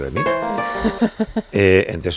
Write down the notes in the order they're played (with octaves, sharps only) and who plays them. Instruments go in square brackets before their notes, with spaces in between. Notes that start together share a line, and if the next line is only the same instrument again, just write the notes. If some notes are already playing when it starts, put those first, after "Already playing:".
[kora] C#5
E3 C5
A#3
C#4 D5
G3